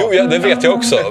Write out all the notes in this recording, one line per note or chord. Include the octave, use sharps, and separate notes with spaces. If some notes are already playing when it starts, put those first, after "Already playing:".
B3
B3
B3
A#3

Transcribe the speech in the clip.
Jo, ja, det vet jag också.